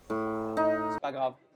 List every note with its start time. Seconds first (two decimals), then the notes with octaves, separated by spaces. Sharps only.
0.10 A2
0.57 D#4